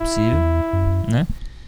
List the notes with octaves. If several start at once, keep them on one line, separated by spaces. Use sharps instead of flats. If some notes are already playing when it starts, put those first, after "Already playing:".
Already playing: E4
E2
F#2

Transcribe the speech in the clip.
possível, né?